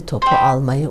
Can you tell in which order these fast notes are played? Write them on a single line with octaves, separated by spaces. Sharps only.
C5 G5 B5